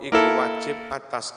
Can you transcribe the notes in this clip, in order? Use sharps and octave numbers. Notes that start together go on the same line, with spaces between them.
A#3 E4 A4